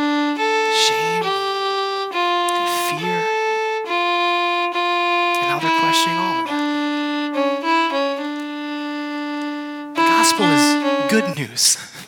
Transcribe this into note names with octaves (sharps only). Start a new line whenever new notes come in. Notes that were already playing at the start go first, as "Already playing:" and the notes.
Already playing: D4
A4
G4
F4
A4
F4
F4
E4
D4
C#4
E4
C#4
D4
E4
D4
C#4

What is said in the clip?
shame and fear. And now they're questioning all of that. The gospel is good news.